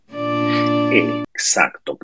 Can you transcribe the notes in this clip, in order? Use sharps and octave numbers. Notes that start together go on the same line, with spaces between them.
A#2 D4 D5